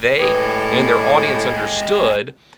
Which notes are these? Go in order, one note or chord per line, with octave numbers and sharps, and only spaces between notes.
A2 G#3 G4 B4 D#6
A#3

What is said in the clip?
they and their audience understood